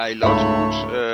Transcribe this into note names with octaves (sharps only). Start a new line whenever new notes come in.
C#2 G#2 A3 C#5 E5 B5